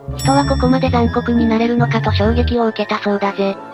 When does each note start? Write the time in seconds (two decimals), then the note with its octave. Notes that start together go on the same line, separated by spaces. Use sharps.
0.08 C2
0.24 C#3
0.46 C#2
0.64 E3
0.87 F2
1.04 E2
1.40 D4
1.79 C#3
2.08 F#2
2.25 D#2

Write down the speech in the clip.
人はここまで残酷になれるのかと衝撃を受けたそうだぜ。